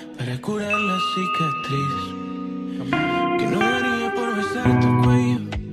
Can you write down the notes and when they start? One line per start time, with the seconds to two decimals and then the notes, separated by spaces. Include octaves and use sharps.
0.70 D#6 E7
2.93 F4
3.61 G4
4.65 B2